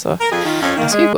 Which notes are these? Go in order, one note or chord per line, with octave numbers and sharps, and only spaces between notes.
A#4
F2 G#4
D#3 F4
F2 C#4
D#3 A#3
G#3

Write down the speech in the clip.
Så jag ska ju gå